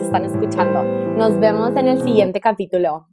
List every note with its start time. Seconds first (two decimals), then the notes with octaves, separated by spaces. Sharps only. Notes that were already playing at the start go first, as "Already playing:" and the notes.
Already playing: E3 G3 C5
0.11 A2
0.34 A2
0.57 G3 C5
0.82 B3
1.05 E3
1.28 E3
1.52 G#3
1.75 C4
2.00 B2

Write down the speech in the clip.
están escuchando. Nos vemos en el siguiente capítulo.